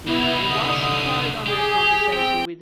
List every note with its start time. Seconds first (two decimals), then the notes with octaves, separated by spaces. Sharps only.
0.07 C2 B3 D#4 E4
0.50 D3 D#6
1.47 G4 G#4
2.13 C4 G5